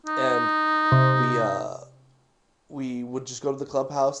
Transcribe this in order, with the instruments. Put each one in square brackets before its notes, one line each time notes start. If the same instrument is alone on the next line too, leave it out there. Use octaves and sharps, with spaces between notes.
[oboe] D#4
[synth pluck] C3